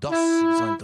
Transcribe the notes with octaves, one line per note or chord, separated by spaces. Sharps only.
E4